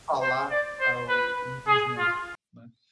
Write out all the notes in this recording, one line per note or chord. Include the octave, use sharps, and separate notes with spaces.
C5
D5
C5
B4
G#4
F4